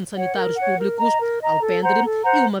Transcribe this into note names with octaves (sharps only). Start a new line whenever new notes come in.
C#5 F#5
A#4
C#5 F#5
A#4
D#5 A#5
A#4
D#5 A#5
A4
C5 F#5 A#5
A4
C5 F#5 A#5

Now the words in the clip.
de sanitários públicos, alpendre e uma